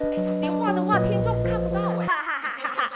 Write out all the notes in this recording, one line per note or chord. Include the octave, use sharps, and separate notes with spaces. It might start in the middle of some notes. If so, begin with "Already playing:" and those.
Already playing: D4 B4 D#5
F#3
D4
F#3
A#2 B4 D#5
A#1
F3
F3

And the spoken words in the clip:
哎、欸，你画的话听众看不到哎。